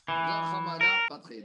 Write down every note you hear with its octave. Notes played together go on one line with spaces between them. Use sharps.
E3
A#4